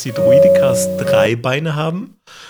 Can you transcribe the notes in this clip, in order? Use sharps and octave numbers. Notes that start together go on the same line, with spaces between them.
C#5
F#2 D#3 F#3 B3 D#5
C#5
C#3 G#3 B3 D#5